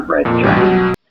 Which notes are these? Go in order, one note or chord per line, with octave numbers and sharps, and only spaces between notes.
F2 A#2
A1 D2 G3
B2 F#3